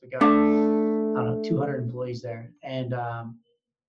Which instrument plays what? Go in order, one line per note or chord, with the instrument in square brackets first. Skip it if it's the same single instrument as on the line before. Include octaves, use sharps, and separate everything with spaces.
[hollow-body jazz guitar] A3 [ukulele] D4